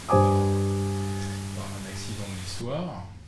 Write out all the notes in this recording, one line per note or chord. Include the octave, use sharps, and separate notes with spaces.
G2 C5 G#5 D6 D#6